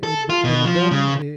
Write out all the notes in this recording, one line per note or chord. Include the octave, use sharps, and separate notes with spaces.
A4
F4
B2
F3
C#3